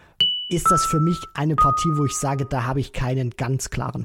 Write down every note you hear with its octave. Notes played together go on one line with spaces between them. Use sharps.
F#7
E6
D#6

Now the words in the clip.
Ist das für mich eine Partie, wo ich sage, da habe ich keinen ganz klaren